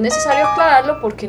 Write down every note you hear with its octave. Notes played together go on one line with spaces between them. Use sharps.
D#5
G#5
D6
E6